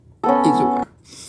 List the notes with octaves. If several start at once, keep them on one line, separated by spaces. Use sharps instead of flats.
B3 C#4 A4